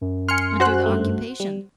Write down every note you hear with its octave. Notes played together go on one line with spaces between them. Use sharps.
F#2
G#5 C6 F6 C#7
F#4 C5 F#6
G2 A3
G3